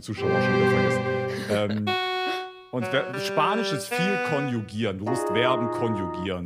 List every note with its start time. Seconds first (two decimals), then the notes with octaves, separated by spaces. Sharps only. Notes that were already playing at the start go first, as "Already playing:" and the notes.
0.19 G2 B2 G3 G4 C5
1.87 F#4
2.81 F#3
3.13 G3
3.91 B3
5.06 D#4 F4 F#4 G#4